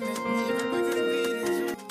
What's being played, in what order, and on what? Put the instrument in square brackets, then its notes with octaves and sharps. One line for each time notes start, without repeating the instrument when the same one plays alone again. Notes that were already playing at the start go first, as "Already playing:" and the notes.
[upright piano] A#3 [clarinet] C5
[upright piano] A#3
[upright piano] C4 [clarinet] A#4
[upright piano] F4
[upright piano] D#4 [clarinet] A#4
[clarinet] C#4 [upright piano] F4